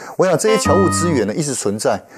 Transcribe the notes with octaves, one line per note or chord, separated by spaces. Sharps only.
C4
G2 D#5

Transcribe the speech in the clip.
我想这些侨务资源呢，一直存在，